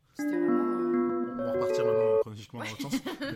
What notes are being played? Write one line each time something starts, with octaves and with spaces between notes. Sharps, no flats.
D4
F4
B3
B3
F4
B3
B3
B3
C#5
F#4
A4
C#5
A4